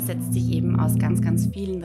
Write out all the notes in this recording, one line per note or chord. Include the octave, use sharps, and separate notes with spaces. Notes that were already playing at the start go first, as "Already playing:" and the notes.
Already playing: A#2 B3
F3
A#2
F3
A#2 G#3
F3
A#2
F3